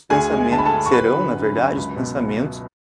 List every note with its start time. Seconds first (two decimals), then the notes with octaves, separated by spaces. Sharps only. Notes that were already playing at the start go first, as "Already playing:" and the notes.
0.10 D2 G#4 G#5
0.31 G#3
0.51 D3 A5
0.59 B5
0.65 A4 A5
0.73 D3
0.86 C#6
0.93 F#3 B4 B5
1.13 D3
1.34 F#2
1.55 F#2
1.77 C#2
1.96 B2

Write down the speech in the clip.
pensamentos, serão, na verdade, os pensamentos